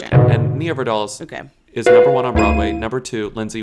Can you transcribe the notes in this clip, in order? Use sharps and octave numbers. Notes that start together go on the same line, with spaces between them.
G#2 B2 D3
F#4 B4 F5
D2 E4 F5 D#7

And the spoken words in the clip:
took it. And Nia Vardalos Okay. is number one on Broadway. Number two, Lindsay.